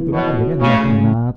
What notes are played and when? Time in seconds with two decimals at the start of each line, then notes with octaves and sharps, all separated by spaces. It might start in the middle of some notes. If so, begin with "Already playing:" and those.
Already playing: E3 B3
0.13 B2 C#5
0.37 F#4
0.60 C#3 A3
0.83 C#3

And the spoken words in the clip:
tuna targetnya jelas tuna,